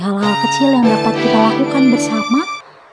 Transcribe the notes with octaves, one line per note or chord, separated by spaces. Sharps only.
C#3 A#5
D3 E3 A3 A5
B3 E4 G4
D4 D7
D6